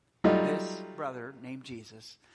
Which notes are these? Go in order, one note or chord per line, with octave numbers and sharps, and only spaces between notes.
F#3 G3 A3 D#4 F4